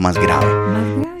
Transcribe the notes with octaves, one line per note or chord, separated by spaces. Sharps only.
G#2
G#2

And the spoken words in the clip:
más grave. Más grave.